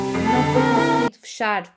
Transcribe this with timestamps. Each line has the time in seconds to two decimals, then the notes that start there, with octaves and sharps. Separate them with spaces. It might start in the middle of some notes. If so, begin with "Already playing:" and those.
Already playing: C3 G3
0.14 F2
0.25 A4
0.35 D3
0.55 C4 A#4
0.76 E4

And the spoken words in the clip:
que não foi conseguido fechar